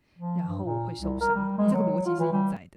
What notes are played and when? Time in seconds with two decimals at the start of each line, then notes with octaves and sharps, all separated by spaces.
0.19 F3
0.46 G2
0.65 A#2
1.01 C2
1.21 A#4
1.35 G3
1.58 G#3
1.73 F#3
2.06 F4
2.19 E3
2.32 G3